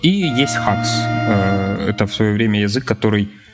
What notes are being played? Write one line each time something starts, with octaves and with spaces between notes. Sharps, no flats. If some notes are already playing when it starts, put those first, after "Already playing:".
A#2 D#4 F5